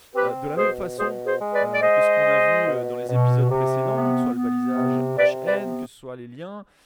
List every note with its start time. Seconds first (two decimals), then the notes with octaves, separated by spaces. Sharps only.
0.13 C4 G4 B4
0.56 B2 G#4 C5
0.98 B2 G#4 C5
1.25 G#4 C5
1.39 G#3
1.53 B4 D5
1.72 D5
1.81 G#3 C5 D#5
2.24 G#3
2.65 B2
3.07 B2
3.50 C3
3.91 B3
4.33 B3
4.75 C3
5.17 C3 B4 D5
5.45 B4 D5
5.59 B3